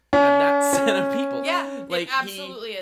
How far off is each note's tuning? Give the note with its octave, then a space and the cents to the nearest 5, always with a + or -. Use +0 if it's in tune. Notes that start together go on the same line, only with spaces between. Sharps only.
C#4 +40
C#4 -5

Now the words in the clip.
at that set of people. Yeah, like absolutely he, is.